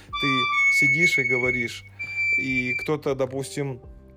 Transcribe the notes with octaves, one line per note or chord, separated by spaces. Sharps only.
D6
C#7
D7